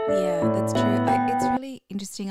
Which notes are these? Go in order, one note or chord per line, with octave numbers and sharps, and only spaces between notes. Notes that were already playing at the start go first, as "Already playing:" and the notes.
Already playing: A4 E5
D4
A2
B3 E5
B3 G5
B3